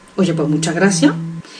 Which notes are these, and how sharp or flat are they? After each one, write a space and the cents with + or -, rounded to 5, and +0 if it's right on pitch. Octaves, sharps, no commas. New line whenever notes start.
E3 -45
E3 -5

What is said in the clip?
oye, pues muchas gracias,